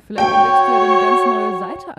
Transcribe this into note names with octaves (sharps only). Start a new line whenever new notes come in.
F#4 C#5 G5